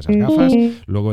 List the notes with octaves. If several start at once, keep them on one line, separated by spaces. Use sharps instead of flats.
G#3
D#4
C4
A#3